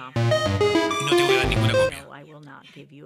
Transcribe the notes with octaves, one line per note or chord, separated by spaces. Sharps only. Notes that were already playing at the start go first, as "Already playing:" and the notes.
A#2
D#5
G2
G#4
E4
D6
F4
G4
G#1
A2
C5